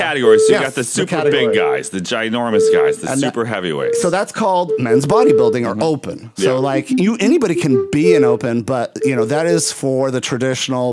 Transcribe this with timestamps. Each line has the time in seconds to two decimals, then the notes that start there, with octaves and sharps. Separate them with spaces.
0.24 A4
1.22 A4
1.32 A#4
1.41 A4
2.52 A4
3.81 A#4
4.68 A4
4.89 A4
5.10 A4
6.41 G4
6.57 G4
6.73 D#4
6.89 C4
7.06 A#3
7.22 C4
7.54 F4
7.71 G4
8.03 A4
9.01 A4
9.16 A4
9.33 A#4
9.49 A4